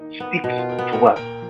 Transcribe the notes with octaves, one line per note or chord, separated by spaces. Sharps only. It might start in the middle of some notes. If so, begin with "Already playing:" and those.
B3
B2
F4
B3
F#4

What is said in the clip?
speaks to us.